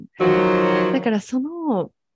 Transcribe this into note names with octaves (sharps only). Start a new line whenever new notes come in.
D#3 F3 F#3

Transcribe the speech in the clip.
right? だからその